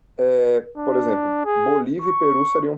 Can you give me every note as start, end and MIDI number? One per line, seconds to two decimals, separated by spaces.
0.77 1.44 62
1.45 1.80 68
2.01 2.62 85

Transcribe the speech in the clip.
é, por exemplo, Bolívia e Peru seriam